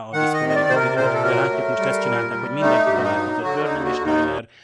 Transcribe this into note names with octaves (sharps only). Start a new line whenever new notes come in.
D#3 F#5
D#5
C3
D#5
D5
C3 C5
A#4
A#2 C5
A#4
A4
F#3 A#4
A3
G3
A#2
G3
A3 D#4
G2 G4
F#4
D#4
F#3
D3 F#4
D#4
D#2
F#4
D#2
D#4